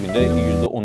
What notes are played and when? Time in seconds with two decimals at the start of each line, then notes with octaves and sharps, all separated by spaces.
0.09 E5
0.16 E2 E3 B3 D5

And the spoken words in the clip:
günde yüzde on